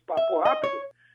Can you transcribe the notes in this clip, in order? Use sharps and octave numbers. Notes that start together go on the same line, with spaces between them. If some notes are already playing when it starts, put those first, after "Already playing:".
E5
D#5
C#5